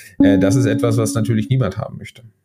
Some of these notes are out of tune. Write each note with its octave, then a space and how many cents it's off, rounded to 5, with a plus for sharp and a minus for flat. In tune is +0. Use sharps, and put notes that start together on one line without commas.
C#4 +25